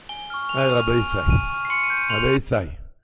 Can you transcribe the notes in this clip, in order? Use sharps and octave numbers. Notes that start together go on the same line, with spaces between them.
G#5 G7
C#6 F6
G#5 F7
D#7
F7
C#6 F6
G#5
C#6 F6
G#5 D#7
C#6 F6
C7
C6 C#7
D#7
G6
D#7
C6 F7